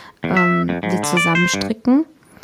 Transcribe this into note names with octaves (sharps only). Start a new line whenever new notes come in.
E2
E5
F2
G#2
D3
D5
C5
G2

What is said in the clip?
ähm, dir zusammenstricken.